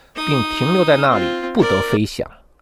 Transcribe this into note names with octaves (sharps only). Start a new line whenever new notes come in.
D#4 D#6
C4 F4
A#4 D5